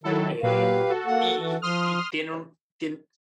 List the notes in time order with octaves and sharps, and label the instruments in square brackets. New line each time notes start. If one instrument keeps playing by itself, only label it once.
[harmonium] D#3 [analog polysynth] F#3 E4 A4
[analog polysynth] A#2 F#3 [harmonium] G4 B4 F5
[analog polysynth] F#4 A4
[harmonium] A#3 F#5
E3
[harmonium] F3 [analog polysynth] C6 D#6 F6